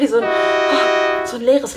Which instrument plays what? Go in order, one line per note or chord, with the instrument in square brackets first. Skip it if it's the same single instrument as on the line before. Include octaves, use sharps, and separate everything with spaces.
[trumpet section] E4 F#4 G4 D#5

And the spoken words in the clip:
wie so ein, oh, so ein leeres